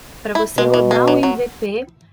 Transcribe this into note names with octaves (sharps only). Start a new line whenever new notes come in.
E4
B2 G#3
E3
G#3
F#3
F#3